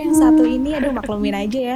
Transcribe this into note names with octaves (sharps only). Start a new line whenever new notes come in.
E4
D#4
C#4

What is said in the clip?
yang satu ini aduh maklumin aja